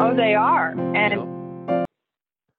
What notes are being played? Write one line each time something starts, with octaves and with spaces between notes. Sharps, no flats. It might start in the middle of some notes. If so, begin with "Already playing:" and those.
Already playing: C3 F3 C4 A4 C5
C3 F3 C4
F3 C4 D5 F5